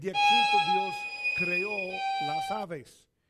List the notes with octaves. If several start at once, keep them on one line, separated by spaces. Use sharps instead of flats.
G#5 E6
D#7
G5